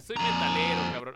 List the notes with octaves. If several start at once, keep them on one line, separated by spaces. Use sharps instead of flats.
F2 A#5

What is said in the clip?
soy metalero, cabrón.